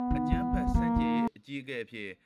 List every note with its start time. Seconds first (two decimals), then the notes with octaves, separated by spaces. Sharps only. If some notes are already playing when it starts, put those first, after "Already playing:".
Already playing: B3
0.11 D#3
0.32 E3
0.53 F#3
0.67 F#3
0.74 E3 A#3
0.96 D#3